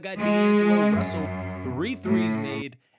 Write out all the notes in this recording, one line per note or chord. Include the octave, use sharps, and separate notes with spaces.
G#3
F#2
A2